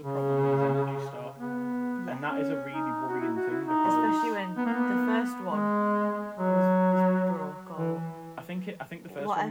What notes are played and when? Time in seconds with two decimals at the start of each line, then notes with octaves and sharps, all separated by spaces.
0.01 C#3
1.38 B3
2.28 C#4
2.74 D#4
3.09 F#4
3.20 E4
3.36 F#4
3.50 E4
3.66 D#4
4.57 B3
4.66 A#3
4.74 B3
5.49 G#3
6.39 F#3
7.76 E3